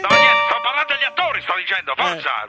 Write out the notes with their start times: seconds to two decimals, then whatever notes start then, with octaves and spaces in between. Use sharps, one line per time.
0.10 D5 A#5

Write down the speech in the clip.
No, niente, sto parlando agli attori, sto dicendo, forza.